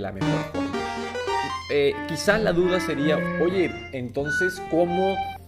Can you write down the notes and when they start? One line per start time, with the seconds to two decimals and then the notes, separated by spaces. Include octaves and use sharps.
0.21 D#3 D4
0.55 C#4
0.73 A#3 G4
1.15 B4
1.27 G4 A#5
1.50 C6
1.91 D4
2.26 E3 F3
2.61 D4 E4
2.99 F3 C#5
3.51 A#2 F5
4.25 F#6
4.57 G4
4.89 G5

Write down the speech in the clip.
la mejor forma. Eh, quizá la duda sería, oye, entonces, ¿cómo